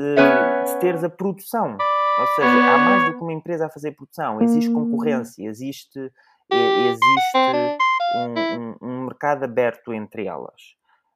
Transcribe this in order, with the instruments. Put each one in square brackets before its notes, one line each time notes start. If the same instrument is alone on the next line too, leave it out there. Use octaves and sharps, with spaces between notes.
[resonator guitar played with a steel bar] B3 C#4 B4 C#5 E5
[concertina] D5 B5 D6
[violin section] B3 [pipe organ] C#5 [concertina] D5
[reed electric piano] A#3
[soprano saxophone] G4
C6
F#5
C4
D4
C6
F5
E4